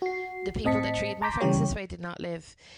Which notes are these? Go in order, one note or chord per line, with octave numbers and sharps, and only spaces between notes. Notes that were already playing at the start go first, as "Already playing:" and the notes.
F#4 C7
A2 C4 D#5 A5 B6 C#7
A5 A#5 C6 D6 G6 B6
C#3 E3 G3 G4 C#5